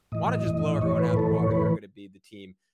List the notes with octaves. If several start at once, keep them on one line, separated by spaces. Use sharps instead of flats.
A2 E3 D#5
A2 E3
A2 E3 C#5
B4
A2 E3 A4
C#5
A2 E3 B4